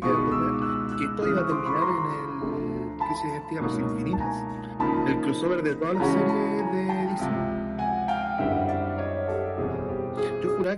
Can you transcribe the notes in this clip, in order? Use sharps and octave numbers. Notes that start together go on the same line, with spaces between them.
C#2 B2 G#3 B3 D#4 C#6 D#6
D6 E6
E6 F#6
E6 F#6
C#3 E3 G#3 C4 D#6 F6
C#6 D#6
C6 D6
B5 C#6
A#5 C6
D2 D3 F3 A3
A5 B5
C#2 B2 F#3 A#3 D#4
A5
G#5 A#5
C#3 F3 A#3 D#4 A5 B5
A#5
C#3 E3 G#3 C#4 F#4 A5 B5
A5 B5
G#5 A#5
G5 A5
C#2 C3 F3
F#5 G#5
F5 G5
F5
F#2 D3 G3 C4 E4 E5 F#5
D5 E5
C#5 D#5
G4 A4
E2 B2 G3 C4 G#4
G4
G#4
G#4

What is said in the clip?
que, a tomar- que esto iba a terminar en el Crisis en Tierras Infinitas. El crossover de todas las series de DC. Yo juraba